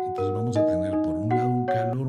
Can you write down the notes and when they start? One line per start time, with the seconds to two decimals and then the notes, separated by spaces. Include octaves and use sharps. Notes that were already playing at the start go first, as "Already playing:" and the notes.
Already playing: F#4 F#5
0.18 A#4
0.55 D#4 D#5
0.93 D#4
1.31 F#4 F#5
1.68 C#5 F#5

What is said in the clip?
Entonces vamos a tener por un lado un calor